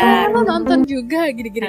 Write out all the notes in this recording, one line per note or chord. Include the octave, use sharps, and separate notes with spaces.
A#3
A3
C4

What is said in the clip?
"Eh, lo nonton juga gini-gini.